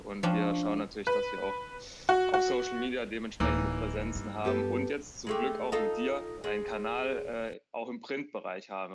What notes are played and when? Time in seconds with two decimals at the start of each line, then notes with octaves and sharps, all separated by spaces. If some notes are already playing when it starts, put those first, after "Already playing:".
0.23 F3 C#4 D4 F4
1.07 B4
2.09 F#4
2.34 F#4
3.40 D1 E3 A#3 D#4 D6
4.15 G2
4.45 B3 G4 A4
5.27 G#3 A3 G4
5.72 D#4 F4 A4
6.44 G#3